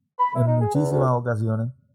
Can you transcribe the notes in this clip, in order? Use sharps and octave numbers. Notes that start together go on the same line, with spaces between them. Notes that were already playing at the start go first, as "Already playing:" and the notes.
B5
E4
D#4
G#4
E2
D2